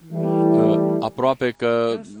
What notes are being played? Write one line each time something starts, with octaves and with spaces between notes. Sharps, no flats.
E3 G3 A3 E4